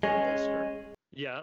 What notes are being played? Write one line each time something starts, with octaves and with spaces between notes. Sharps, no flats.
G#3 C#4